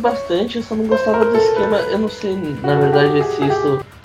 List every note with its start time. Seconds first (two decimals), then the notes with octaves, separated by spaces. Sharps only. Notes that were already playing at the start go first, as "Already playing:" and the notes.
0.05 C#5
0.91 C5
1.14 A#4
1.35 A4
1.56 B4
1.78 B4
2.64 F#4
2.76 A4
2.84 G#4
2.93 G4
3.21 G#4
3.42 G#4
3.50 G4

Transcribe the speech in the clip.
bastante, eu só não gostava do esquema. Eu não sei, na verdade, se isso